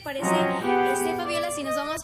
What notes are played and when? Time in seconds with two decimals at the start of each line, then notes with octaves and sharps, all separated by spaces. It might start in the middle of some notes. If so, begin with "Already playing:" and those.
0.21 F3 F#3 C4 C#4 D#5 A#5
0.63 B3 G4 G#4 F#5 G5
1.24 D5
1.65 D#5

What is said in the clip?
parece, este Fabiola, si nos vamos